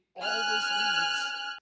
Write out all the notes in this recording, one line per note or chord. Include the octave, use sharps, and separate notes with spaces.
G#5 F6 F#6